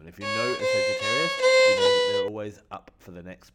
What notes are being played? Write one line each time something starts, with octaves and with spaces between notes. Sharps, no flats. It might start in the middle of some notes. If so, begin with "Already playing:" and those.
C#5
C5
C#5
C5
B4